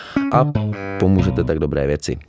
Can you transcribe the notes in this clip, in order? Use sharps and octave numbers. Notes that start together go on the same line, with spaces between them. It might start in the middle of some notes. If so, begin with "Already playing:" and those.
C#4
D3
G#2
G2
B1